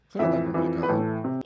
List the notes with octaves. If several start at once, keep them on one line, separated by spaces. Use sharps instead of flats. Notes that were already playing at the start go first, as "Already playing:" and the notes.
F2 E3 E5
F2 E3
B4
A2 E3 A4
C3